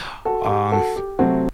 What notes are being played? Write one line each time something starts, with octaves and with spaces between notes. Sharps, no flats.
F#4 A4
G4
F#4 A4
G4
C3 F#3 A3 C4 F#4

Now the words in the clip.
А,